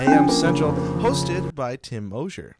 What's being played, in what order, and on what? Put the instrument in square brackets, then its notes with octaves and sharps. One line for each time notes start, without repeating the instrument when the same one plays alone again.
[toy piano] C#4
[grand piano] F3 [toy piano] D4
[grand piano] A#3
C#3
F2
A#3
F3
C#3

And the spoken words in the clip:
a.m. Central, hosted by Tim Mosier.